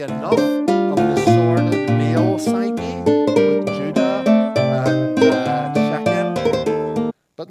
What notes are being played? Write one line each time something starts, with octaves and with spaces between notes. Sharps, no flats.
D2
A#4
D4 C5
G3 F4
D2 F4
G4
A#2 F4
D4
G4
A#2
D#4
A#3
F2
D4 A4
C5
G3 A#4
D#2 D5
C4 D#5
A3 D5
C3 D5
D#4 C5
C4 A#4
C5
D3
A3 D5
F3 D5
D#2 C5
A#4
C5
D#2 A4
A#3